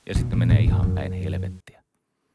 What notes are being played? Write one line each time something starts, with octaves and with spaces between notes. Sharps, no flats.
B2
A#2
G#2
F#2
F#2